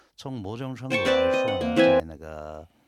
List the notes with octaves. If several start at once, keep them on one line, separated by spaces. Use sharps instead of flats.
C5 G5 A5 C#6
C4 B4 D5 A5
D#5
F#5
A#3
E3 C4 E5 G#5